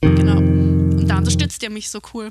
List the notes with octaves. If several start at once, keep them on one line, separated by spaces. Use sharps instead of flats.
F2 C3 D#3